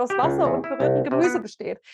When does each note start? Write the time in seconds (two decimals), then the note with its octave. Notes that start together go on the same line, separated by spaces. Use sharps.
0.10 G4
0.23 C#2
0.45 E2
0.64 E4
0.80 C2
1.11 C3
1.24 B3